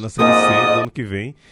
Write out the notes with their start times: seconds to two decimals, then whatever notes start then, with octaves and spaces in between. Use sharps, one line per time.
0.19 F2 G#2 A#3 A#4 D5 D#5 G#5 D#6